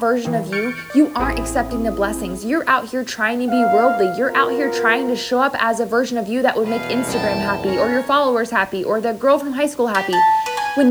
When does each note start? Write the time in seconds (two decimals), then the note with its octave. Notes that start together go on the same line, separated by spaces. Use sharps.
0.25 D#3 E3
0.52 C#6 F6 G6 A6 C#7 D7
0.90 D5
1.19 A1 C4 E4 G#4 D#6
3.49 A#3 B3 D#4 F5
4.24 B2 B3 F4 A#4
6.63 E2 B2 B4 F5
7.08 C2 F#2 G5 A5
7.64 C#4 A#4 C#5
9.95 G4
10.13 A5
10.46 B4
10.57 G#5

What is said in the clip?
version of you, you aren't accepting the blessings. You're out here trying to be worldly. You're out here trying to show up as a version of you that would make Instagram happy or your followers happy or the girl from high school happy. When